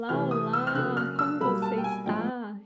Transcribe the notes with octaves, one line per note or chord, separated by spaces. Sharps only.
C3 E3 A3 F6
D#6
E6
F6
C#3 F#3 A#3 F#6
F6
E6
B2 G3 A#3 B5
A5
G5
G#5
A2 F3 G#3 G5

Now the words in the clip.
Olá, olá! Como você está?